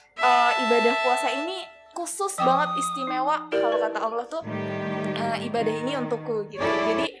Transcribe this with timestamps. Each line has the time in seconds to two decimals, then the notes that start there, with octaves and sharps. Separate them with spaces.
0.18 E5 A5
2.38 F3 G5 D6 D#6
3.07 D#4
3.52 E4 G4 A#4 D5
3.72 B4
4.43 A2 D#3 G3 G4
5.56 D#3
6.59 F#3 E4 G#4 A4 C#5 D5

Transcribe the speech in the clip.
eh, ibadah puasa ini khusus banget istimewa kalau kata Allah tuh eh, ibadah ini untukku gitu. Iya. Jadi